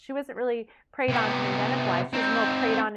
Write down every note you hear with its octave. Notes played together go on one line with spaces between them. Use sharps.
C3 B3
C4 D#4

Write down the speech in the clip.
she wasn't really preyed on pandemic wise. She was more preyed on